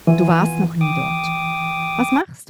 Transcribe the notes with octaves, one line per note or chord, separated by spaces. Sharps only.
E3 B3 F4 G#5
G5 D6 D#6